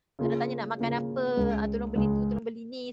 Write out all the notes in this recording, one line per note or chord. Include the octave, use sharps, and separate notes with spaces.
C#3 A#3 F4 G#4
C#3 A#3 F4 G#4
C#2 C#3 G#3
C#2 C#3 G#3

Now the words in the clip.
Ada tanya nak makan apa, uh, tolong beli tu, tolong beli ni.